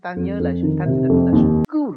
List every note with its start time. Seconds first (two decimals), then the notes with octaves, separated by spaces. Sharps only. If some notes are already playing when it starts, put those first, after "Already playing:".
0.16 F2
0.39 F2
0.63 D#3
0.86 C3
1.09 F2
1.33 D#2